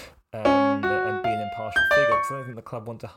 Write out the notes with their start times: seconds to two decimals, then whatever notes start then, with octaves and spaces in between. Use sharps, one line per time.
0.45 C#4
0.83 F#4
1.24 F5
1.76 G6
1.91 D5
2.12 C#6